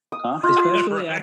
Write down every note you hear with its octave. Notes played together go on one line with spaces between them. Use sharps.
D#6
F4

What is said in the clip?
huh? Especially Right.